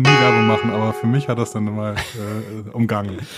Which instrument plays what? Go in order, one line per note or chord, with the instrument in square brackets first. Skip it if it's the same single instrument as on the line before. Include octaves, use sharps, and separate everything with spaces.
[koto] F#4 G#4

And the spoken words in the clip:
nie Werbung machen, aber für mich hat das dann mal äh, umgangen.